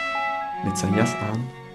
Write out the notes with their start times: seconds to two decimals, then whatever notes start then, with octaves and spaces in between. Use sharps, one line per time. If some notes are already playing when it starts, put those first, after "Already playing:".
Already playing: E5
0.15 G#5
0.41 G#6
0.67 D6
0.93 E5 D7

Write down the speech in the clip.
met zijn jas aan